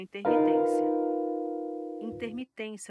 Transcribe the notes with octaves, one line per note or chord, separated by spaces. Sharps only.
D#4 F4 A#4 B4 F5